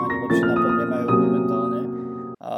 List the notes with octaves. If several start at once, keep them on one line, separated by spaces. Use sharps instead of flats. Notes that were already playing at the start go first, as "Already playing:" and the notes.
Already playing: C3 D#3 F#3 C4 F4 A#5 C6 C#6
A#6
A#2 F3 A3 C#4 F4 A6
F6
D#6
D#6
C3 F#3 A#3 C#4 D#6